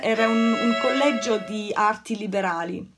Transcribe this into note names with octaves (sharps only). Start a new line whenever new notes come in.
C#5 E5